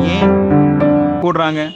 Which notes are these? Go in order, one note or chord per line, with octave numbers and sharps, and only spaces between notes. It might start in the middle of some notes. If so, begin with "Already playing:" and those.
Already playing: F2 D3
G3
D3
D4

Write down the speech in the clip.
ஏன் போடுறாங்க?